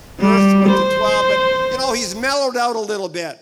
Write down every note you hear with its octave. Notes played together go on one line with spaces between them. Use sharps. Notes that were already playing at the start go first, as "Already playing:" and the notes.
G3
C5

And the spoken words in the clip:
earth with the 12, but you know, he's mellowed out a little bit.